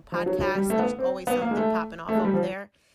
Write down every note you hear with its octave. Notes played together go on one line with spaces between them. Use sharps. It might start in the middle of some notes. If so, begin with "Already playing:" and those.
F3
F#3
F#3
G3
A3
B3
C4
B3
A#3
G#3
A3
A3
G#3
G3
F3